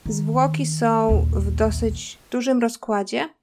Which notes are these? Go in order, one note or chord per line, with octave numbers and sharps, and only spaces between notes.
D#3
A#1 D#2